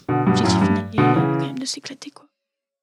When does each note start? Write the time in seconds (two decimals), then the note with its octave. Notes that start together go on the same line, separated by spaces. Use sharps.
0.09 B2 D3
0.26 G2 B2
0.44 F#2 A2
0.62 G2
0.98 B2 D3
1.16 C#3 E3